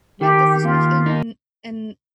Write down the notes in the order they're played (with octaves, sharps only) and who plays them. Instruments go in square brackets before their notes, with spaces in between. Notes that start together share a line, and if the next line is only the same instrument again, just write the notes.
[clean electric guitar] D#3 [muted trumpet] G4
[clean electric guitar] D#2 [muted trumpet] F4
[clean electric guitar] D#4